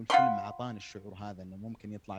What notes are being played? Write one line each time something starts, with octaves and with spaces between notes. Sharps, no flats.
F4 F#5 B5 C6